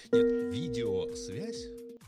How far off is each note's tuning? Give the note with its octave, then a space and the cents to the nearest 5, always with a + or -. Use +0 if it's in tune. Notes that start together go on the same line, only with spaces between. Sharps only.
B3 +25 A#4 +0